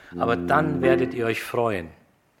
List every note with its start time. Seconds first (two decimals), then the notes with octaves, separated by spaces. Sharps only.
0.14 F2
0.83 C4 F4